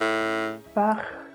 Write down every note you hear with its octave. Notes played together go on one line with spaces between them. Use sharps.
A2